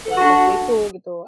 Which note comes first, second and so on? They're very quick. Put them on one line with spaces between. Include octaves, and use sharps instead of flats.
A4 F#5 F#4 D4